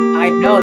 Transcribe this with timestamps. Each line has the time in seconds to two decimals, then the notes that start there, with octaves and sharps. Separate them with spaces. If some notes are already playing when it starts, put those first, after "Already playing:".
Already playing: A#3 G4
0.43 C4